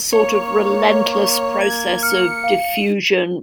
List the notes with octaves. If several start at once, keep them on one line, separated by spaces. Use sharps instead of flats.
A#3 C#5
G#6
F6 C#7
F5